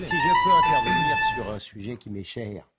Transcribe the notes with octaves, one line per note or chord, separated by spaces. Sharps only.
A5
A#5
B5
B5
A5